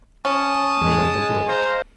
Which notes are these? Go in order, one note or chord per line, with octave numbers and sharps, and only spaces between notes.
C#4 A5 D#6
G#3
C5 F5 A#5